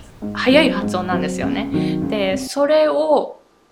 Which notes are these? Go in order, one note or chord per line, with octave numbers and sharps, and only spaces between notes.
G#2
F#3 C4
G#2
F#3 C4
C#2
C3 D#3 F#3
C#2
C3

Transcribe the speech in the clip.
早い発音なんですよね。で、それを